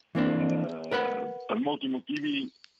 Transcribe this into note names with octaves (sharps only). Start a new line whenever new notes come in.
E3 A#3 C4 D4
A#4 B4 F#5 B5